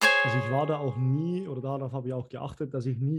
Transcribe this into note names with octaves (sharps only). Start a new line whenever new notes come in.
G#4 C5 C#5 G#5